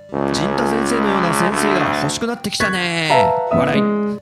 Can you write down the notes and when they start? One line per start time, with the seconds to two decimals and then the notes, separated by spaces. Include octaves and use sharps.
0.14 C#2
1.51 D2
2.60 C#6 F#6 G#6 A6 B6
3.10 B4 E5 F5 A5 A#5
3.51 A1 B3 E5 D#6
3.74 G#3